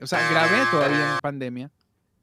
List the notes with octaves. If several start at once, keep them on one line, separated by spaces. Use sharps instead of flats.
A#2
A#2
C3
A#2